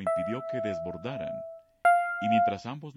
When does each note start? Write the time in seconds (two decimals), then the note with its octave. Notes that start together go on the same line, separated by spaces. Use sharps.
0.07 E5
1.85 F5